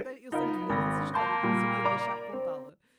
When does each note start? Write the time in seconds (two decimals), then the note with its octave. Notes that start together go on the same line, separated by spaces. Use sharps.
0.32 B3 D#4 F4 A#4
0.69 G#1 A#6
1.14 A#3 A5 C6 G6
1.43 A#2 G3
1.84 D5 A#5 D6
2.33 C4